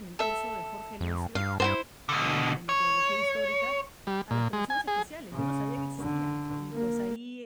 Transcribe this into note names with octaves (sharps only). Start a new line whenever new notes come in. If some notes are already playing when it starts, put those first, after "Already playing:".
A4 E5
F2
G2 F5
G2 E4 F#4 C5
B2 D3
C#5
G3
A#2
G#3
G#5
G#4
C#3
D3
A#3